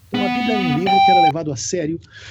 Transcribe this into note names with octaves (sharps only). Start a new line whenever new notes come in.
B3
G5